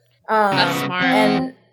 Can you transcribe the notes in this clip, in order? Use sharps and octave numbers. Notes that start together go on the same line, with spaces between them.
C#3 B3
E2 C4 F#5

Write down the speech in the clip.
Um, That's smart. And